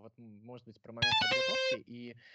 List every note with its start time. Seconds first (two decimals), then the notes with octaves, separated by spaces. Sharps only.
1.03 G#5
1.12 A5
1.22 F#5
1.31 C5